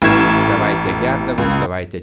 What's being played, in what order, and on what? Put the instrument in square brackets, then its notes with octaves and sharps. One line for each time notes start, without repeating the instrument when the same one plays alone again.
[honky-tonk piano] A1 A3 E4 C#6 G#6 E7
C#2